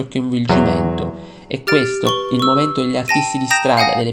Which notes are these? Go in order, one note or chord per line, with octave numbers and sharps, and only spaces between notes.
E2 F#3
G4 F6 A6 D7
B4 C#6 G7
C#6 E6
G5 A5 A#6 D#7
G5 A#5 D#6 G6 A#6 E7
F5 F#5 G#5 D#6 A#6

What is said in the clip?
e coinvolgimento. È questo il momento degli artisti di strada, delle